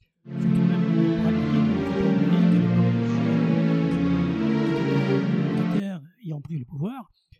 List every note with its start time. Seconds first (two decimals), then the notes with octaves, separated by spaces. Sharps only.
0.23 C#3 F3 A3
0.67 E3 A3 E4
1.11 F2 D3 A3 D4 F4
1.55 G3 C#4 G4 A#4
1.99 F3 A3 D4
2.43 A#2 F3 A#3
2.86 E3 G3 A#3 C#4
3.31 E3 A3 C#4
3.75 E2 C#3 F3 C#4
4.19 D3 A3 E4 A#4
4.62 C#3 G3 C#4 G4 A#4
5.07 D3 F3 A3